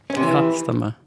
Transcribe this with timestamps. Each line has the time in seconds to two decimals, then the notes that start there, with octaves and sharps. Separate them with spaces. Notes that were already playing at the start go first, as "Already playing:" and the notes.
0.10 C#4
0.16 C3
0.23 E3